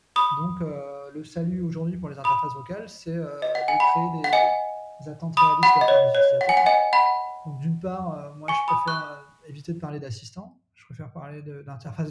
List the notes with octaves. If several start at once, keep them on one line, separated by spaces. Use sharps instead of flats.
B5 D#6
B5 D#6
D#5
F#5
G#5
F#5 B5
F#5
D#5 G#5
B5 D#6
F#5 B5
D#5
C#5
C#5
F#5
G#5
F#5
D#5 G#5
F#5 B5
G#5 C#6
B5 D#6
C#6 F#6